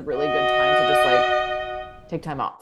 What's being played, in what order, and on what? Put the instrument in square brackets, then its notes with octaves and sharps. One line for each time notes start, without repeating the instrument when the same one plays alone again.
[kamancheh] F#4 D#5